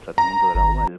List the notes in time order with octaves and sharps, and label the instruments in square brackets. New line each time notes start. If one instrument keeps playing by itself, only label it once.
[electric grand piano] A#5
[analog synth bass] G#1